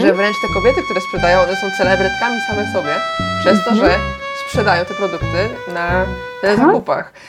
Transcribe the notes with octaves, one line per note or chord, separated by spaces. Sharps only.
C#6
F#1 F#2 E3
C#6
G1 G2 D3 G3 G5
G5
C#2 B2 G3 B3
G2 D3 A3 C#4
E5
G2 F#3 C#4
C#2 C#3 G3 C#5
C#5
F#2 D3 F#3 D5
D5
B1 A2 E3 C#5
B4
C#2 B2 F#3
E3 B3